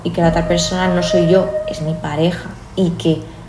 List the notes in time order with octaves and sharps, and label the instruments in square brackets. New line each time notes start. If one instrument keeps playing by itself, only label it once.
[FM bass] E1 [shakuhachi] D#5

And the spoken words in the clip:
y que la otra persona no soy yo, es mi pareja, y que